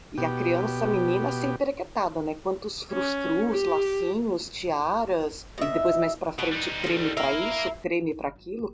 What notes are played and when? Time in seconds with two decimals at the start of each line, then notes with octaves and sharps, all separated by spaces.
0.18 B2 G4
2.92 C#4
3.50 G4
5.58 B2 E5
6.39 B2 B4
6.52 G3 D#4
6.84 D3 C4
7.17 E4 A#4 F5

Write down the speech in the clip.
e a criança menina sempre perequetada, né? Quantos frus-frus, lacinhos, tiaras, e depois mais para frente creme para isso, creme para aquilo,